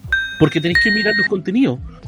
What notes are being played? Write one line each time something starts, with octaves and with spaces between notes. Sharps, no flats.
G6
A#6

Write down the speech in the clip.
porque tenéis que mirar los contenidos.